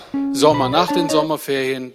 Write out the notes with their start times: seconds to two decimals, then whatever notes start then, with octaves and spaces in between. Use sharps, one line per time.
0.14 C#4
0.50 B1 C5 B5
0.73 A4 C#5 D5
0.88 D4 C#5 A5
1.09 D#4 C#5 D#5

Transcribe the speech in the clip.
Sommer, nach den Sommerferien,